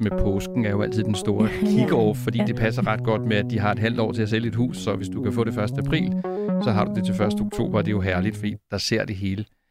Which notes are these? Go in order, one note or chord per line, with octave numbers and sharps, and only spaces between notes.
F#3
F#3
G#3
F#3
E3
C#3
B2
B2
G#2
E2
F#2
C#3
B2
G#2
B2
C#3
F#3
F#3
G#3
F#3
G#3
F#3
G#3
F#3
F#3
G#3
G#3
F#3
E3
F#3
G#2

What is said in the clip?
med påsken, er jo altid den store kick-off, fordi Ja. det passer ret godt med, at de har et halvt år til at sælge et hus, så hvis du kan få det 1. april, så har du det til 1. oktober, og det er jo herligt, fordi der ser det hele